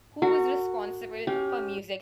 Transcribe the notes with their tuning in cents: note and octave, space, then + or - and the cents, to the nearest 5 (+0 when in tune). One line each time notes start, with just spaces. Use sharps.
F#4 +0 A#4 -40
C#4 +0 G4 -15 F5 +30